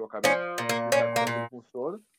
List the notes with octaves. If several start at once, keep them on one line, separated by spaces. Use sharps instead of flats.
F3 C#4
A#2
A#3
A#2 C#4
A#3
A#2